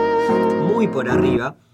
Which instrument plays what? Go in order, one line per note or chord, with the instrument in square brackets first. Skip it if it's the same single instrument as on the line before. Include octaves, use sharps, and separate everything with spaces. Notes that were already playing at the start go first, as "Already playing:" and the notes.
Already playing: [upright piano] A2 F#3 C4 D#4 [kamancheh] A#4
[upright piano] A2 F#3 C4 D#4
F#1 F#2 D#3 F#3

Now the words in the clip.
muy por arriba.